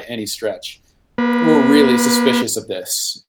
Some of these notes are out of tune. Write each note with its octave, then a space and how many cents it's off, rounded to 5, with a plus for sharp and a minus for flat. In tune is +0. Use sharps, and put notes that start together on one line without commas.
A#3 +40 B4 +0